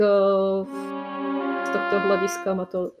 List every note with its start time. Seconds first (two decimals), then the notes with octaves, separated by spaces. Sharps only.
0.66 G3 C#4
1.39 F4